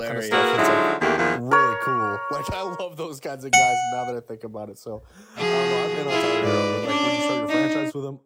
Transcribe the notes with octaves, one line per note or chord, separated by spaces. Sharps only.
A#3 E4 F#4 G#4 A#4 B4
D3 F3 F#3 G#3 D#4 E4
E2 D3 D#3 A3 A#3 G4
E2 A#2 D#3 F3
A#4 C#5
F#5
F3 F#4 G#4
E4 F4 G#4
G#2 B4 D5
C#4 D4 D5
D#4